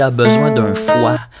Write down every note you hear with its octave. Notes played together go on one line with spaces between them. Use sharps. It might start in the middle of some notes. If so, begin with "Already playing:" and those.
A3
D#4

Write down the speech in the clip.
a besoin d'un foie.